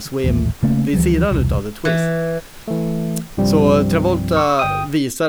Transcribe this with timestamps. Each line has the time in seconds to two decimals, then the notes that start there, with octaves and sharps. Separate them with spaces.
0.24 D#1 A1 A3
0.63 C#3 A3 A#3 C#4
0.93 D2 E3 F3 G3
1.31 E1 C2
1.85 E3
2.68 E3 A3
3.37 C2 G2 F3 G3 C4
4.37 C#6 E6
4.59 G1 G5 D#6